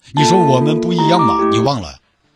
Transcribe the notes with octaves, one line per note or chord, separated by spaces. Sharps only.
A#3 F4 A4 A5
A#3 F4 A4
A3 E4 G4 A#5
D6
A3 E4 G4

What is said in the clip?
你说我们不一样嘛？你忘了？